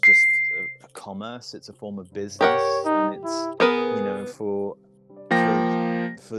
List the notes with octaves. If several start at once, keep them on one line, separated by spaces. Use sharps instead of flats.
C7
G4 A#4 C#5 F#5
D#4
E4
B3 G#4 A#4 B4
F3 A#3 G5 A#6